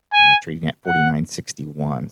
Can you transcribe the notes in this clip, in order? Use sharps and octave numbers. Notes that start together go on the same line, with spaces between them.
G#5
F#5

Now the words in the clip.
uh, trading at 49.61.